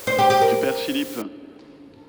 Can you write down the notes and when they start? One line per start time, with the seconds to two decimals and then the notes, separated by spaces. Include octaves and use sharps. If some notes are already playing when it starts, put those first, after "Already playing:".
0.07 C5
0.19 G4
0.30 G4
0.41 A#4